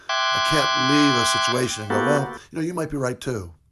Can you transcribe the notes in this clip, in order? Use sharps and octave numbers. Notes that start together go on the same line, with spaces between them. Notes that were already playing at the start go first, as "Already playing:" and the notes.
E5 G5 C6 D6 F#6 G#6
A#3 B3 F#4 G4 A4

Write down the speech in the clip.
I can't leave a situation and go, well, you know, you might be right too.